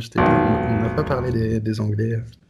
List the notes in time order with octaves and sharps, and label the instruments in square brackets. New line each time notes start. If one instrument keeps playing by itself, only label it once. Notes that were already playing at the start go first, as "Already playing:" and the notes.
[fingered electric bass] D#1 F2 G#3 [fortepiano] B1 D#3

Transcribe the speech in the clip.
J'étais pas, on n'a pas parlé des, des Anglais.